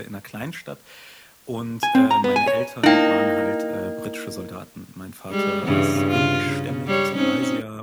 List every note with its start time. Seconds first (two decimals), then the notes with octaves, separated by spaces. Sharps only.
1.83 G#5
1.95 C4
2.11 A#5
2.24 B3
2.36 G#5
2.47 C#5
2.83 A#3 D#4 E4 G5
5.31 G3 G#3
5.65 G2 C#3 E3
6.08 C#3 F4
6.45 C#3
6.87 G3 C#5
7.16 C4 C#4 D#4